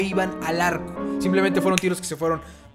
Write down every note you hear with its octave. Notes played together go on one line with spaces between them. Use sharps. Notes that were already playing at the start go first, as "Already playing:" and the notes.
Already playing: F#3
A3 D#4 D#5
C3
F3
G#3 C#4 C#5
C3 C#4 C#5
E3 D4 D5